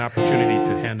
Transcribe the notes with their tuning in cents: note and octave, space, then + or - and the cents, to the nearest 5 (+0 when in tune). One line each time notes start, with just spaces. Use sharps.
D3 +40 F3 +0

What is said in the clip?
opportunity to hand